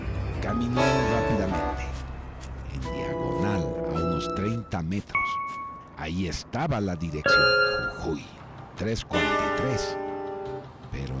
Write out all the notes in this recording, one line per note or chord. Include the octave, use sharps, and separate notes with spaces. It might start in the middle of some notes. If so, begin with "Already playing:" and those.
A1
G#4
C2 D3 C#4 E4 A5
D#2
B2 B3 D4
A#1 E3 B5
E6
C#6
G#4 C5 C#5 F6
G3 G#3 D4